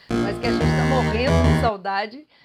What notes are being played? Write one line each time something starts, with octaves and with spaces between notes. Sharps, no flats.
A#1 A#2
A#1 A#2
D#2 D#3
E2 E3
D#2 D#3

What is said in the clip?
Mas que a gente está morrendo de saudade,